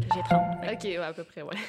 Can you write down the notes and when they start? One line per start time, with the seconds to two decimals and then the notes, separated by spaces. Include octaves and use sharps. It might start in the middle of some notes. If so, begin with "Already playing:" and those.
Already playing: A#2
0.11 A5
0.31 F3 F5